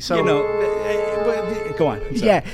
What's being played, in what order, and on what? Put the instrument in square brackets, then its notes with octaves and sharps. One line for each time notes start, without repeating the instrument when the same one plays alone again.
[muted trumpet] G#3 [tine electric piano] G#4 C#6 C7 [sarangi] A4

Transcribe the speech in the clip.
So you know, eh, but- go on. Yeah.